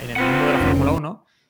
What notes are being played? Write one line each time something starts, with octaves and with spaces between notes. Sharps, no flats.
C4 F4 B4 F#5
F1 C#4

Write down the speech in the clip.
en el mundo de la Fórmula 1